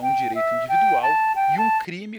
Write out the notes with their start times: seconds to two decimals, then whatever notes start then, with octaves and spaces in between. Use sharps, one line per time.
0.03 G5
0.35 E5
0.69 G5
1.02 A5
1.35 G5
1.58 A5